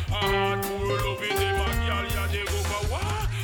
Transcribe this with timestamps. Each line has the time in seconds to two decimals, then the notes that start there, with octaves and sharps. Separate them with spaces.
0.22 G3
0.90 C5
1.30 G4
1.67 A#3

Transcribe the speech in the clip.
A hardcore loving them a gyal, ya they go for what?